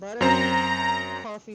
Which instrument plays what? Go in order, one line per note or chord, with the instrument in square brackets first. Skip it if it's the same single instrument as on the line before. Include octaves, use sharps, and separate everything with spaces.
[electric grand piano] F#2 C4 C5 [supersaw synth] A#5